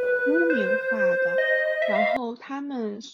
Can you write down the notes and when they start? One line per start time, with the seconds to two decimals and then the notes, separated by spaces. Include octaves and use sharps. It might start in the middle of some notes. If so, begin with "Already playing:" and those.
Already playing: B4
0.50 C5
1.38 D#5
1.82 E5
1.96 F5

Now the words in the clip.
污名化的。然后他们